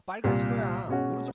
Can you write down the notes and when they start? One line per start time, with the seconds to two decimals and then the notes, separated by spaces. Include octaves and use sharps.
0.24 C2 A#2 G3
0.88 B2 G#3 C#4 F#4